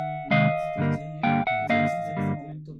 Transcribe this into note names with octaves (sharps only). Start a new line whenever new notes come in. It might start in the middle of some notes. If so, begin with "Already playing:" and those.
Already playing: E5 F#5
C3 D#3 G#3 D#5 F5
G2 D3 G3 A#3
G2 D3 G3 A#3 F5 G5
E5 F#5
G2 D3 G3 A#3 D#5 F5
G2 D3 G3 A#3